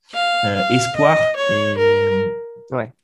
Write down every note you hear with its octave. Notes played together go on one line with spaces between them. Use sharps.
F5
F5
D#5
C#5
A#4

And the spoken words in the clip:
espoir et Ouais.